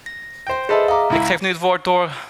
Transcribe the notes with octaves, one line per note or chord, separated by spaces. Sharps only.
A#6
C5 G5
G#4 A4 B4 C5 D#5 E5
D#5 F5 A#5 D6
C#2 E4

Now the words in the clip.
Ik geef nu het woord door